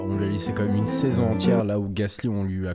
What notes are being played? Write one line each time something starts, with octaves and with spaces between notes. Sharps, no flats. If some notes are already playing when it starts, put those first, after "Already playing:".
Already playing: E4
E3 A3
G2 B3
B3
E3 A3
C4
D4
F#2 C#4
D4
C#3 F#3 A#3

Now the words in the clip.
On lui a laissé quand même une saison entière là où Gasly, on lui a